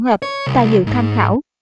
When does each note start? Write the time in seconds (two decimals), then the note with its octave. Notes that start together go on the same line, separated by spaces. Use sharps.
0.22 C#5
0.47 C2
0.87 G#2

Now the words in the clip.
hợp, tài liệu tham khảo.